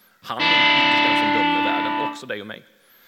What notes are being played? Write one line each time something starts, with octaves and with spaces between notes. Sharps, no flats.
D4 E4